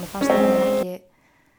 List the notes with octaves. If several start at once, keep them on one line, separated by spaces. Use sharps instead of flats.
C#4
G#3 C4